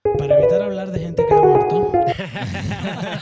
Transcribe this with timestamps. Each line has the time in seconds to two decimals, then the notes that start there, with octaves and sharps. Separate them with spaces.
0.05 G#4
0.30 D5
0.43 B4
1.18 A#4
1.31 G#4
1.43 F#4
1.55 G#4
1.94 F4